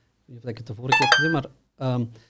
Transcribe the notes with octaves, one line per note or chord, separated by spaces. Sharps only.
A5
G#5
G6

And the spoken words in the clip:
weet niet of ik het de vorige keer heb gezegd, maar ehm,